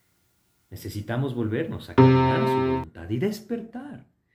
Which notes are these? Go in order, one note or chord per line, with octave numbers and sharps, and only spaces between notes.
C3